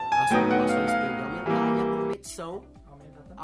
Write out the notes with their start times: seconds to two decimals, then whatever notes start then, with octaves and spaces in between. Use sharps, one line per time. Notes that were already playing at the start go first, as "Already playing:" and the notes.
Already playing: A5
0.12 G#5
0.30 A2 F#3 B3 D#4 G5
0.51 F#5
0.69 F5
0.88 F5
1.46 E3 G3 A#3